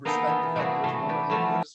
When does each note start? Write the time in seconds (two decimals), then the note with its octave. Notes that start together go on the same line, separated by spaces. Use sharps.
0.05 A#3 B3 D#4 G#4 A4 G5
0.27 E3 F4
0.56 C3 G3 A3 C4 F#4 G#4
0.84 E3 A3 C6
1.09 B4 D5 G5
1.30 E3 F3 G3 A3 F4 F#4